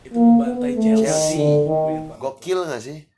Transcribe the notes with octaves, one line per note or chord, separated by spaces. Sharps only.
A#3
B3
A3
D#3
D3
D#3